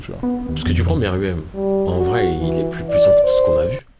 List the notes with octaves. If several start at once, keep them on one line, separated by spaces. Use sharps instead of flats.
B3
D#2
F2
G3
F#4
E3
D5
C5